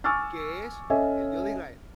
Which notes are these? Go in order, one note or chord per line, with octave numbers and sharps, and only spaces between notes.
G#5 C#6 D6 E6 F6 A6
C#4 A4 D#5 E5 G#5